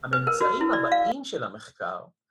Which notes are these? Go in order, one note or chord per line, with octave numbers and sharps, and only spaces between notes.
B4
A#4
F#4
E4
D5
F5